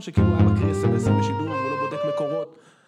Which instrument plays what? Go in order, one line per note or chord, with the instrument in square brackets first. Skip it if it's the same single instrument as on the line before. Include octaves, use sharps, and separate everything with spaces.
[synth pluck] F2 G#2 [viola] F4
[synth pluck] F2 G#2
[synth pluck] G2 [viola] G4
[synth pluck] G2 A#2
[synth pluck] G#2 C3 [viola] A#4
[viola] C5
D5